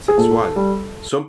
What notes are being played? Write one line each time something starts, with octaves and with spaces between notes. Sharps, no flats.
G#4
A#2 A4
G3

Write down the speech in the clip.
sexual. Son